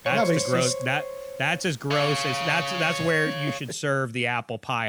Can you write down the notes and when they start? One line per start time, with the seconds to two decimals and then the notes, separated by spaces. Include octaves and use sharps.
0.06 C5 C#5
1.91 C#5 F5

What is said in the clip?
No, That's the gross. he's- That that's as gross as that's that's where you should serve the apple pie